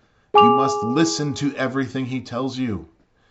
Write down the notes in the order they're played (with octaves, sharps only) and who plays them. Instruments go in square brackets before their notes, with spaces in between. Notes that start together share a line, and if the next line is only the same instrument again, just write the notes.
[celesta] G#4 G#5 D6 F7